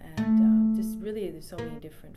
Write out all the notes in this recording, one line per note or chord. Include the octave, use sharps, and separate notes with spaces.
A3
A#3